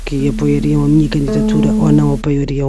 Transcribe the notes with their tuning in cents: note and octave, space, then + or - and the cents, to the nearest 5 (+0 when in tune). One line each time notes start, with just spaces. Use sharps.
A3 -20
A3 -35